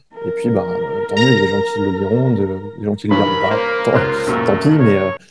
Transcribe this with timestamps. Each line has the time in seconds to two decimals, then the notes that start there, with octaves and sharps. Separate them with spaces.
0.14 A#4
1.17 A#5 A#6
3.11 G2 E3 A#4 B5
3.51 A#3 C5
3.94 C#2 F4 C5 F#6
4.27 C#2 F#2 A#2 A3
4.80 C#5